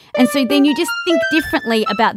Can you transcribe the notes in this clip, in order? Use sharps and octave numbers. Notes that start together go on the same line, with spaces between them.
D5
G4
A#5
F6
E5
G6
A6
E6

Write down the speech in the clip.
And so then you just think differently about